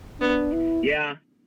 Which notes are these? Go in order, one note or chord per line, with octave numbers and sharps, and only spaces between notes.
B3 D4
E4